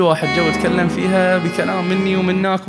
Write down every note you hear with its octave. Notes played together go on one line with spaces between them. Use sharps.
D#2 D#3 G#3 F#4
B3
A#2 F#3 G#4
F2 D#3 G#3